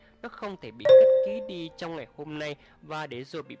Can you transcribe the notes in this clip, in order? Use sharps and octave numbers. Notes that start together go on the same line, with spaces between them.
C5 D5